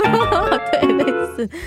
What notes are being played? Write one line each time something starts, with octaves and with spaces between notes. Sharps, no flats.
D3 A3 A#4 G5 A5
D#5 D6
A4 C#5
F5
C#4 F#4
F4 A4 B4